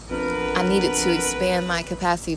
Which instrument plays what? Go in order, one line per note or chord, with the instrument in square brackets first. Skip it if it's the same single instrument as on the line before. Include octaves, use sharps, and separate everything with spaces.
[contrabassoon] F2 [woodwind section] B3 D4 A#4 [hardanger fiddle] B4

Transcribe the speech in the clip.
I needed to expand my capacity